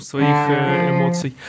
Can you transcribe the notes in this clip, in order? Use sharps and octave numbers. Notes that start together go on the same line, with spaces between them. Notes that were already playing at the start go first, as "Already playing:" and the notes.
D3
F3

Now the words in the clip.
своих э, эмоций.